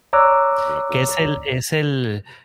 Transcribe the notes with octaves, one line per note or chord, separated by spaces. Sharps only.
C#5 D5 A#5 D6 E6 F#6